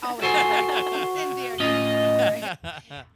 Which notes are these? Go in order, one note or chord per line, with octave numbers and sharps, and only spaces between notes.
F#4 A4 C5 G#5
A2 C#4 F4 D#5